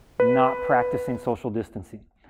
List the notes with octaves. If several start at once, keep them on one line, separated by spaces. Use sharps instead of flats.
B4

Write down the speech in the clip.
not practicing social distancing.